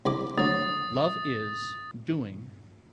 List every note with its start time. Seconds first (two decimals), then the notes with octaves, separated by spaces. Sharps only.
0.06 C2 B5 D6
0.38 D2 F#3 D#6 A6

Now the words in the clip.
love is doing